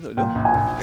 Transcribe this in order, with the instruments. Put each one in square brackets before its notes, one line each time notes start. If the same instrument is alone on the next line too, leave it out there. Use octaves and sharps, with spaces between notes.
[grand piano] A#2 [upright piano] G5
[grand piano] A#1
[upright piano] G#5
[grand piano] A#1